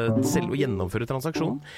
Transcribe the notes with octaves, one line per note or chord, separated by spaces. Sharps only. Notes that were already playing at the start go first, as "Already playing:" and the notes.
A2
C3
D3
F3
G3
D3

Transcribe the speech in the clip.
selv å gjennomføre transaksjonen.